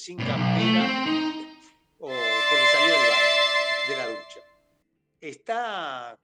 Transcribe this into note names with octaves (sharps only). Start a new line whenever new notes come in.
G2 B2
B1
A3
C4
D#4
D5 E5 C6 A6 C7